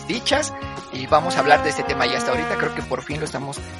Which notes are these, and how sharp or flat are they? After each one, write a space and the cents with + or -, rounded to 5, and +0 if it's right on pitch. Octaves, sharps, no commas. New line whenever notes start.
C#4 -15
C4 +20
A#3 +30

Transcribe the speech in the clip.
dichas y vamos a hablar de este tema. Y hasta ahorita creo que por fin lo estamos